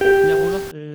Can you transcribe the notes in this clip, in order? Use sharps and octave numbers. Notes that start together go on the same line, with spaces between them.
G4